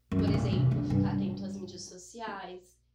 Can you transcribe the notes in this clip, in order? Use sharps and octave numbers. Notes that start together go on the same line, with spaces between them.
F#2
G2
A2
A#2
C3
D3
G2